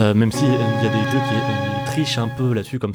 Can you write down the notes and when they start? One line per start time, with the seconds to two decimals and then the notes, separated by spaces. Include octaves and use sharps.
0.34 B2 D3 C#4 G#5